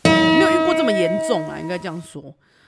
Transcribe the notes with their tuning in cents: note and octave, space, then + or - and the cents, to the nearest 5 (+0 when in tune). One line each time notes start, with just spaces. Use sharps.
D#4 +45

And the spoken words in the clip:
没有遇过这么严重啊，应该这样说。